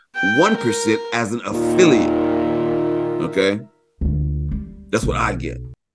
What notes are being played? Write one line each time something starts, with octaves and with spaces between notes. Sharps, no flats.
G5
A#4
D#2 A#2 D#3 D#4 F4 A#4 E5
D2 F4
G3
B1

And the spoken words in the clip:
1% as an affiliate. Okay. That's what I get.